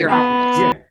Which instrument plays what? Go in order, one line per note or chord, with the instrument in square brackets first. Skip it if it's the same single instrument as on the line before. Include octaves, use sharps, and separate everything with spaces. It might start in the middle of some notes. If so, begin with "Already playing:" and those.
[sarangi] B3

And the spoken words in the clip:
you're homeless. Yeah.